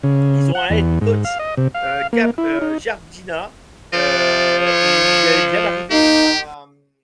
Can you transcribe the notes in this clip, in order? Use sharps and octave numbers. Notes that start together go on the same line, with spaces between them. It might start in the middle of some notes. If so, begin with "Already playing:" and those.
C#3
F#5
E2
G#2
F5
D#5
C3
F5
A#3
E4
D#4
F3 D5
C#5
A#3 D#4 G4